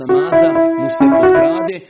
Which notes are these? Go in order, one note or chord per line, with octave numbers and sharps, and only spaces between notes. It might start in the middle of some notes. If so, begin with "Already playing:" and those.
F#4
E4
E4
C#4
E4
F#4
E4